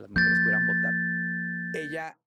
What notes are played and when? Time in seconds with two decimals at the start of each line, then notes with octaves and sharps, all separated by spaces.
0.16 F3 A#3 G6 A6